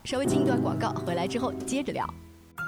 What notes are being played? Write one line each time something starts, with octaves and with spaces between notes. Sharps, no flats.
G#2 C3 E3 F#3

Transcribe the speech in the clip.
稍微进一段广告，回来之后接着聊。